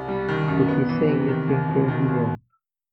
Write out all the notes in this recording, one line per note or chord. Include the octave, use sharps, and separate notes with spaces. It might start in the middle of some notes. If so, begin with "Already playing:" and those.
Already playing: C2
G3
D#3
F#2
B3
E3
C3
D#3
D#2
E1
D#3
D#2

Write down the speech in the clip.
porque sem este entendimento